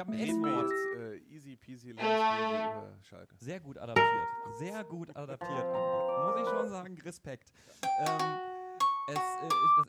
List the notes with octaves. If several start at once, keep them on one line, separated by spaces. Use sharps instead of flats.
A3
E4
E6
G4
A#6
A3
A#4
F3
C4
A#5
F3
D5
A#4
B4
G5
F#4
F#4
C#6
F#4
D6